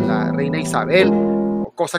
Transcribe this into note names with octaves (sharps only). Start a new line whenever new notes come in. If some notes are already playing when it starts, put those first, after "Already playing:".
Already playing: A2 E3 G3 B3
G#3 C#4 F4 A#4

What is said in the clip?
la reina Isabel, cosa